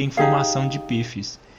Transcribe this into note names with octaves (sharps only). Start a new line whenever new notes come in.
D#4 G4 G#4 F5